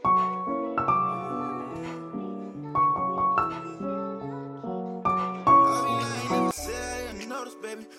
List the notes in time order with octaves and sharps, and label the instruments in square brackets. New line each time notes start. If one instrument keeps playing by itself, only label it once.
[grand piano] F#3 [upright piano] C#6
[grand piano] A#3 C#4 E4
[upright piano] E6
[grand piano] F#3 [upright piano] D6
[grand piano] B3 D4
E3
G3 A#3 D4
D3
[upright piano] C#6
[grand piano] F#3 C#4 [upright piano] C#6
[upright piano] C#6
[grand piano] E3 [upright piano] E6
[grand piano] G3 C#4
C#3
F#3 A#3
[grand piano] F#3 [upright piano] D6
[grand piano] C#4 E4 [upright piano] C#6
[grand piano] A#2
F#3 B3 E4